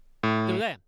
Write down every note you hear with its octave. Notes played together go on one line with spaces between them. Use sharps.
A2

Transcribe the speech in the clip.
对不对？